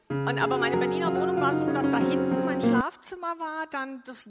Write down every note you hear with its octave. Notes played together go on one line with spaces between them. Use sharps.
C#3
C#3 G#4
F#4
G#4
F#3 A#4
F#3 F4
F#4
C#3 F4
D#4
C#3 C#4
C#4
F#3 C4
F#3 C4
A#2 A#3